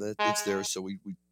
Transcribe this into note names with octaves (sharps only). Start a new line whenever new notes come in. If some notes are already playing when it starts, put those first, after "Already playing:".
G#3